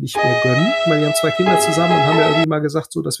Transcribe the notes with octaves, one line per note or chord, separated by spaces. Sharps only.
G#4 D#5 G#5
E5
E5
G#4 G#5
G#4 G#5
A4 A5